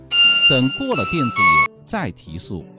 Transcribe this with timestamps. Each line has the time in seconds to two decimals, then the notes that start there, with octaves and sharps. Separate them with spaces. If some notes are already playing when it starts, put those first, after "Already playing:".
0.12 F6
0.94 E6
1.36 C#6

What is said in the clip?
等过了电子眼再提速